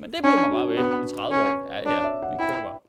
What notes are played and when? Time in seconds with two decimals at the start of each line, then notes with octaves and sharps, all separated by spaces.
0.24 C#4 D4
0.51 F#4
0.77 B3 B4
1.31 C#4
1.86 D4 C#5
2.04 E5
2.22 F#5
2.39 E4 G5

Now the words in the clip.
Men det blev man bare ved i 30 år. Ja, ja, vi kører bare.